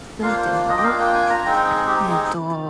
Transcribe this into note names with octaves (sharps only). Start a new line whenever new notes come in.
A#3 D4 F4 F5
C5
D5
D#5
G5
A#3 D4 F4 F5
G5
G#5
A#5
G#3 C4 D#4 G5
G#4
G4
G#3 C4 D#4 G#4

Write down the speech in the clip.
何て言うんだろうな。えーと